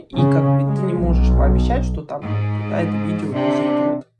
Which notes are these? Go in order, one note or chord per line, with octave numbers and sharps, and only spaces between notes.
C#3
G#3
B1
G#2
C3 D4